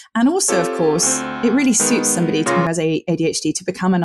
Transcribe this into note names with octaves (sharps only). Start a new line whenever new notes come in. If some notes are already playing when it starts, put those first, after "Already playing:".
C4 F4 G4 A4 C#5
D2 C4
D#3 G#3 B3
A#2 C#3 F4 C#5 C6 A#6